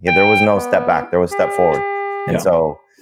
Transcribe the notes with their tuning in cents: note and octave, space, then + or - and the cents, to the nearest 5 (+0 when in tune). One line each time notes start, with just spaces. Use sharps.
G5 +15
B3 -15
G4 +40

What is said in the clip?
Yeah, there was no step back, there was step forward. And yeah. so,